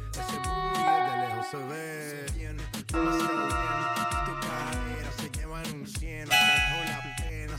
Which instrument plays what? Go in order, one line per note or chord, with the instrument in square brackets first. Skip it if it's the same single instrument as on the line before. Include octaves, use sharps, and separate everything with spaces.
[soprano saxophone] F#4
[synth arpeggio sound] G5
[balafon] E4 B4 [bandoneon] F4 D#5 D6 [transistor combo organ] F5 A#5 E6
[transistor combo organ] B3
[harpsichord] E5 F#5 G#5